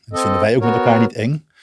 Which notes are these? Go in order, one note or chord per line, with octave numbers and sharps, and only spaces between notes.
C4 A4 D#5
B3 F#4 A#4 C#5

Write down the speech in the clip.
Dat vinden wij ook met elkaar niet eng.